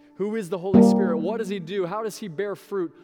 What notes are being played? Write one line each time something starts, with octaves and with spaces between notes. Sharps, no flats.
G3 A#3